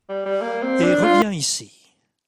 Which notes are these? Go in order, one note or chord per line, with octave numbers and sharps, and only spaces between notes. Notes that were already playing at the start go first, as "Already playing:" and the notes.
G3
G3
A#3
C4
D4
F4